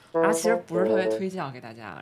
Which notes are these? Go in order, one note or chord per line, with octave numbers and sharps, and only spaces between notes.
E3
F3
A2
A2
A2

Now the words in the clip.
然后其实不是特别推荐给大家。